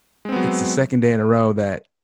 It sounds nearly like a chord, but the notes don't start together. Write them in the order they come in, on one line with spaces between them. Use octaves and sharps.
G#3 C4 B3 F#3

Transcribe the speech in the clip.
it's the second day in a row that